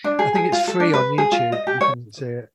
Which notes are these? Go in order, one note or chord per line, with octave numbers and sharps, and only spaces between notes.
D4
G#4
G#4
F4
A4
D4
B4
G#4
F4
D#5
G4
C#5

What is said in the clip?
I think it's free on YouTube. You can see it.